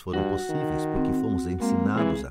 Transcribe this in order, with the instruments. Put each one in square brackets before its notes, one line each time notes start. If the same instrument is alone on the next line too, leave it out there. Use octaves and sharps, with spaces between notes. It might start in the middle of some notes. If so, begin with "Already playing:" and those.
[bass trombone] G2 [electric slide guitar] F#4
[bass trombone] D#3
[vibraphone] C4
[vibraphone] G#3 C4 [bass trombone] A#3
[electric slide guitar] C3 G#4 [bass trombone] E3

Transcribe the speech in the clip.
foram possíveis porque fomos ensinados a